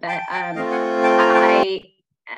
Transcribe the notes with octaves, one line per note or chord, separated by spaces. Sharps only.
G5 A5
G5 A5
A3 C4 F4 D#5 F5
F#5 G#5
G5 A5
G#5 A#5
G5 A5